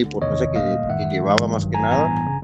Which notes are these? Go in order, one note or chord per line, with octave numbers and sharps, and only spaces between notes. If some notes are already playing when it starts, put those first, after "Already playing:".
E2 C3 D#3 C#5 D#5
A#2 G3 A#3 D#5 F5
F#2 D#3 G#3 E5 F#5
G#2 E3 G#3
G2 D#3 F#3
G#5 A#5
A2 E3 G3 B3 G#5 A#5
C#3